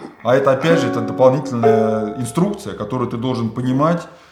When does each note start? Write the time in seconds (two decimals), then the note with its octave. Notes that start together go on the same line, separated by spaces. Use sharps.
0.70 C#4 F4 F#4
1.63 G#4 A4 F5